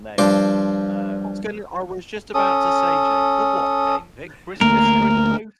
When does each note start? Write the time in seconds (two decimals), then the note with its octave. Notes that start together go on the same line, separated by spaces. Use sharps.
0.18 G2 F3 C6 D6
2.34 C#4 A4 D#6
4.61 D2 A3 A#3 A#4